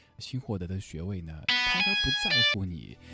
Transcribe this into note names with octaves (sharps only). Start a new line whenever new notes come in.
B3
G#5
D5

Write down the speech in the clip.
新获得的学位呢？他压根不在乎你，